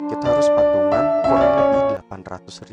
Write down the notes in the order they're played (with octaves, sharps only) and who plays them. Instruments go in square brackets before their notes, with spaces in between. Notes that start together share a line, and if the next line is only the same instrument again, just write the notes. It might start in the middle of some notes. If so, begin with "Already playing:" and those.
Already playing: [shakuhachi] D4
[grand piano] D5
D5
E5
[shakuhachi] C#4 [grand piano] E5
[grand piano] C#5
D5
C#5
C#5